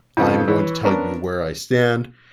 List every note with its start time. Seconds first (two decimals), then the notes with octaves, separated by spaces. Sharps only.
0.17 F2 C#3 F3 B3 A4
0.48 E3 C#5
0.84 B3 C#4 D4 A#4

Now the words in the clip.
I'm going to tell you where I stand.